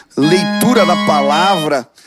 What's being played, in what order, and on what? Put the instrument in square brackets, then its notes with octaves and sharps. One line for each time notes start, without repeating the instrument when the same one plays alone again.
[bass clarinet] G#3 [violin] G#5
[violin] B5 C#6
D#5